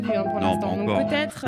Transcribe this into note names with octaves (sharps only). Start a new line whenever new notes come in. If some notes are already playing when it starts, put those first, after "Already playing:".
Already playing: G#2
E5
F3
G5
G#2 G#5
A#3
G#2 E5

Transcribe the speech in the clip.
vus hein, pour l'instant. Donc peut-être,